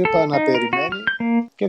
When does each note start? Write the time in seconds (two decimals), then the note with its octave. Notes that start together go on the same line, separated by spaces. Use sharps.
0.05 A4
0.33 D#4
0.55 A#4
0.73 F#4
0.92 F6
1.07 G6
1.20 A#3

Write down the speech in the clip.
είπα να περιμένει και